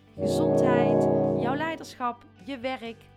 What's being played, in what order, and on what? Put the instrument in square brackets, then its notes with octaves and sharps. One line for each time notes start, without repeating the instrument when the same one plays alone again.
[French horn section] F#2 B2 D#3 G#3 C#5